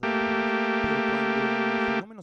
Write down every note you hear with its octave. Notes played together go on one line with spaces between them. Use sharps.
A3 A#3 G4